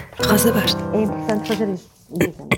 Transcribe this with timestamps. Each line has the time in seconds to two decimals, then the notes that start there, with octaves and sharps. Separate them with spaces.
0.19 E2 B2 B4
0.41 C5
0.64 G2 E3
1.08 D#3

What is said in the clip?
Portanto, Rosa Basta. É importante fazer isso.